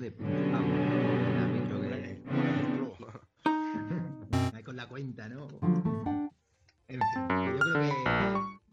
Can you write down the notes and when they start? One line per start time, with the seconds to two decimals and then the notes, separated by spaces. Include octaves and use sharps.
0.21 B2 D3 F#3 G3 B3 C#4
2.29 C#3 E3 B3 C4 D4
3.46 D#4 A#5
4.33 F#2 B2 C4
5.62 D3 F3 F#3 F4
5.85 A3
6.06 D4 D5 F#5 G5
7.01 A5
7.16 C4
7.30 F#2
7.47 G4
7.61 F6
7.75 D3
7.91 B5
8.06 A#1
8.20 G3
8.35 C#6